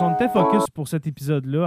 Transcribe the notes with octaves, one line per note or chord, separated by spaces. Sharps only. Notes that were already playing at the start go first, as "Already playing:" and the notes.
Already playing: G#3 D#4 F#5
A3 C#4 E4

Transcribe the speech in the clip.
On était focus pour cet épisode-là.